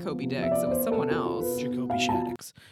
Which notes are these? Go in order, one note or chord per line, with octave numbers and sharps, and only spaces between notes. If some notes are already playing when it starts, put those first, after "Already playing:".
Already playing: F3
B3
C3
F3 E5
B3 D5
B3 C5 D5
B3
C3 A4
F4 A4
F4
B2 B4
B3
B2
B3 F5
B2
A5
F4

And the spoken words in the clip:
Kobe Dix. It was someone else. Jacoby Shaddix.